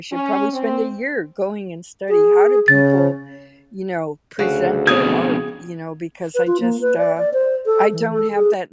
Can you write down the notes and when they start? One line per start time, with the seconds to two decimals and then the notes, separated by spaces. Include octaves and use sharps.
0.11 C#4
0.52 C4
2.09 G#4
2.68 C#3 A6
4.39 D2 C#3 F#4
4.87 F2 B2 D#6 G#6
6.35 B4
6.47 F4
6.60 A#3
6.81 B4
6.98 D5
7.18 D5
7.33 C5
7.66 A4
7.93 E3
8.12 A4
8.34 G#4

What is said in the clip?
should probably spend a year going and study how do people, you know, present their art, you know, because I just uh I don't have that